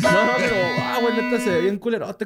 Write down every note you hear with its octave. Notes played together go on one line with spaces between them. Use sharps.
B3 D#5 B5 F#6